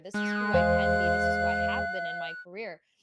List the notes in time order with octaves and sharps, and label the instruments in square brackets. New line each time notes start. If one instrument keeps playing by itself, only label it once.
[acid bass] G#3 [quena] F#6
[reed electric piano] E2 C5 [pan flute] F5